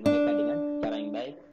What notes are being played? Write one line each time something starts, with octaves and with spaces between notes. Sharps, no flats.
D4